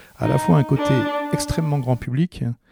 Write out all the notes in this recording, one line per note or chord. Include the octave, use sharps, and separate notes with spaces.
D#4
D4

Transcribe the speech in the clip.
à la fois un côté extrêmement grand public